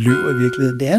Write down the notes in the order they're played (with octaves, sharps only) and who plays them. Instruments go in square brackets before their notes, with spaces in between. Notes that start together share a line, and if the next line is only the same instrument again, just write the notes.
[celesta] F#4 F6 F#6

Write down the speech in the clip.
lyver i virkeligheden. Det er